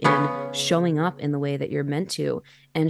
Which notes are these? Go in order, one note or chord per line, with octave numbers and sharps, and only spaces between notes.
C#3 B3 C#4